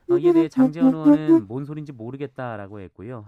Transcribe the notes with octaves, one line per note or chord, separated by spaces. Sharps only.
F4
F4
E4
C4
C4
D4
E4